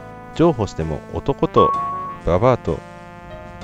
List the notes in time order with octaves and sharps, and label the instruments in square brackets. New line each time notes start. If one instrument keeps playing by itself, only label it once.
[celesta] C#6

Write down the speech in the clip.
譲歩しても男とババアと